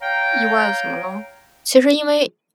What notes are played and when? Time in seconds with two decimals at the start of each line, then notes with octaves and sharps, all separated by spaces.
0.01 C#5 F5 G5 A#5